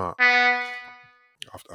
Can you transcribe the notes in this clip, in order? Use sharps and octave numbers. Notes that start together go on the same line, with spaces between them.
B3